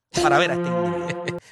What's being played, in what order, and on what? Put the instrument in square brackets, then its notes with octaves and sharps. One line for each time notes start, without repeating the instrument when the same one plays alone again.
[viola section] F3 [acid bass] F4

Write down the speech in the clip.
para ver a este individuo. Pero